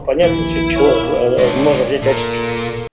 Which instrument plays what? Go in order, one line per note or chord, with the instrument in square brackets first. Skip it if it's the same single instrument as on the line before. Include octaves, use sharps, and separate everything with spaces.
[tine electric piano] A#1 D#2 E3 [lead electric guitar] E4
[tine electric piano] C#5 G#5 F6
A#3 E4
[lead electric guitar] G#3 D4 [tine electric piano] C#5 D5 E5
[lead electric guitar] A#2 [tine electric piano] A4 A#4